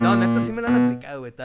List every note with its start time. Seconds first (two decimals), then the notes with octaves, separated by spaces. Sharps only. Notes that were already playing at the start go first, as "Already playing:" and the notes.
Already playing: A#2
0.67 B2